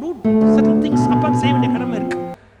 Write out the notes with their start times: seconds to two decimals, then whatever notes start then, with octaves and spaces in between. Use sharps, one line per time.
0.24 A3
0.41 D2
0.58 A3
0.75 D2
0.92 B2
1.09 B2
1.26 B2
1.43 B2
1.59 C4
1.76 F3
1.93 C4
2.11 F3